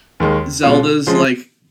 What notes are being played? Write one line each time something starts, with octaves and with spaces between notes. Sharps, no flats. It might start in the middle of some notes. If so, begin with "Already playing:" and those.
D#2 D#3 G#3
B2 G#3 C#4 F4
C#3 F3 G#3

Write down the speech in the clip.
Zelda's like